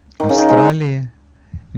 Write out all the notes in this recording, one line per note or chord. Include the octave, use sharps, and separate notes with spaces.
D#3
C#3
D#3
G#3